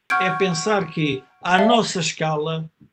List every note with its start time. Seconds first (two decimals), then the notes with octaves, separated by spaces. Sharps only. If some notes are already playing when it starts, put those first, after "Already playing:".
0.10 F#5 C#6 F6 G6 G#6 D7
1.58 D5 E5 F5 A5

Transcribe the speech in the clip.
é pensar que, à nossa escala,